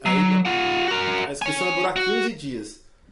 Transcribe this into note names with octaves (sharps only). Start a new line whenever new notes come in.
F#3
F4 F#5
F#4 A#4
C#5 G#5
F#4